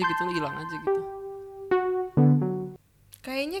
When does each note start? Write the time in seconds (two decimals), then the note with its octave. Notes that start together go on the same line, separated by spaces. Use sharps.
0.02 A5 C6 G6
0.87 G4
1.71 F#4
2.17 D3 B3
2.41 F#3